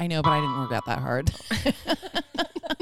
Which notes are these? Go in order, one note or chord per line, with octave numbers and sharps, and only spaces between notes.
B5 C#6 D6 E6